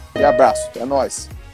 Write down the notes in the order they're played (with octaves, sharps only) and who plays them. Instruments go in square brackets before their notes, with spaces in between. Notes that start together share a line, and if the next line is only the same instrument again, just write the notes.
[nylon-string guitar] D#5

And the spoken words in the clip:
e abraço. É nóis.